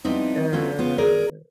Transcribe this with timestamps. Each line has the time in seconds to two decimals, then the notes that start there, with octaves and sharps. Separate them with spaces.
0.04 F3 G3 B3 C4 D#4 E4
0.53 E3 F#3 B3 C#4 F4
0.79 B3 F4
0.98 G#4 A#4 D5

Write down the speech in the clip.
euh,